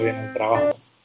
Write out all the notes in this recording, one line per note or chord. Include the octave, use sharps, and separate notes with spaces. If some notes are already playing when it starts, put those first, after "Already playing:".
Already playing: C4
D4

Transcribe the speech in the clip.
bien el trabajo.